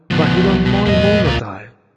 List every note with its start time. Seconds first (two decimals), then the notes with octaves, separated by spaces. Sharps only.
0.11 A2 D3 F3 B3
0.27 D#1 C#3
0.42 C2
0.65 B2
0.86 E2 A2 F3 A#3 D#5
1.25 C#2 A#2 F4